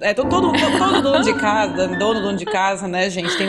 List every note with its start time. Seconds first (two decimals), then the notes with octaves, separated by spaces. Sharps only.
0.23 G#1 F#2 D3 A5
0.41 A#5
0.61 B5
0.79 E6
0.98 E6
1.17 F6
1.36 F#6
1.56 G6
1.74 G#6
1.93 A6
2.12 G#6